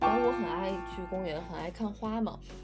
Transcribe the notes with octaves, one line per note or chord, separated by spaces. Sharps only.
F4 G5 A5 C#6 D6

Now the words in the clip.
然后我很爱去公园，很爱看花嘛，